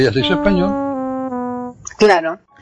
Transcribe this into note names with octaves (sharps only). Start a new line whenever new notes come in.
D4
C#4
C4
B3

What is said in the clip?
ella se hizo español. Claro.